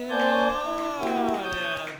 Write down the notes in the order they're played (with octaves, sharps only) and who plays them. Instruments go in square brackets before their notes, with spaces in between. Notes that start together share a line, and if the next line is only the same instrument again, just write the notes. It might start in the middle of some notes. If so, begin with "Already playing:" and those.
[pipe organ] A#3 C5 D5 G#5 A5 G6
E4
A#3 E4 F#4 G4
C#5 D#6 G6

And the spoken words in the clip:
Olha,